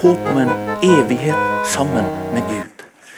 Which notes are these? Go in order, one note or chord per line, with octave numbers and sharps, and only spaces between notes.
G#2 E4
D#3 G#4
G#2 B4
G#3 A4
G#2 B4
D#3
G#2 B4
G#3
F#2
D#3
F#2
G#3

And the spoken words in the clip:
håp om en evighet sammen med Gud.